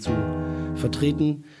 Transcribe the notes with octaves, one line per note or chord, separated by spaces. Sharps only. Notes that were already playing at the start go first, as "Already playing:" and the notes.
E2 D#3